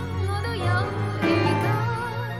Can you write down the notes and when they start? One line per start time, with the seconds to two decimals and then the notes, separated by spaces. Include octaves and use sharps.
0.59 A2 D3 B3
0.80 G3
1.22 E2 C#3 G3 D4 E4 G4
1.44 D#3 A5